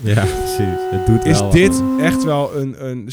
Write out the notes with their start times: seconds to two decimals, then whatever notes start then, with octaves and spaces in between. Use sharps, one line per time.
0.23 F#4
1.62 C4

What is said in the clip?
Ja, precies. Het doet Is wel dit echt wel een, een.